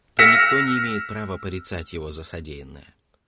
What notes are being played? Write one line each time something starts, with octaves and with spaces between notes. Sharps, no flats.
E6 F6 A#6 B6 C#7 E7